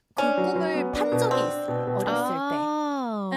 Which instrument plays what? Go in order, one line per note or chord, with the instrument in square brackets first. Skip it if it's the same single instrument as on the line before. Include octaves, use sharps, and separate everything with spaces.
[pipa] C#4 [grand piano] D4
[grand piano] F#3
F#3
B3
D4
B2
[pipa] C4 [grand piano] D4
[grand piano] D4
B2
B2
D4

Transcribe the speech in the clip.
그 꿈을 판 적이 있어요. 어렸을 아, 때.